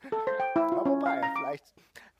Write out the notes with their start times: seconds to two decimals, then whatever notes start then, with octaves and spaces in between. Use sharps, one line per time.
0.12 A4
0.27 C5
0.40 G5
0.56 E4
0.72 F4
0.85 C#4
1.06 F5
1.23 A#5
1.36 D6